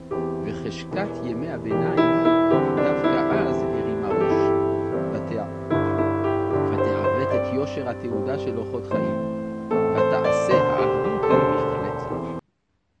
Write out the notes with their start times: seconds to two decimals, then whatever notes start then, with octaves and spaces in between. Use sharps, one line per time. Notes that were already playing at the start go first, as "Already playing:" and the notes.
Already playing: E2 E3 C4
0.11 E2 E3 C4 G4
0.91 E1 E2 E3
1.70 E1 E2 E3 G4
1.97 E4
2.25 E4
2.50 E2 D3 G3 C4 G4
2.77 D4
3.04 E4
3.31 E2 D3 G3 C4 E4
4.10 G1 G2 E3 C4 A4
4.20 G4
4.30 E4
4.39 G4
4.91 G1 G2 E3 C4
5.70 G1 G2 D3 E4
5.98 E4
6.24 G4
6.50 G1 G2 D3 G4
6.78 C5
7.04 C5
7.30 G2 G3 C4 D5
8.11 G2 G3 C4
8.91 A1 A2 E3 A3 C4 C5
9.71 A1 A2 E3 A3 C4 A4
9.98 C5
10.24 D5
10.51 E1 D2 D3 C5
10.78 G4
11.04 G4
11.23 A4
11.30 E1 D2 D3 C5
12.10 E2 E3 C4